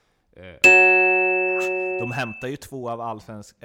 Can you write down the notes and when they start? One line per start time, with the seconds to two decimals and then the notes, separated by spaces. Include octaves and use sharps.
0.64 F#3 E7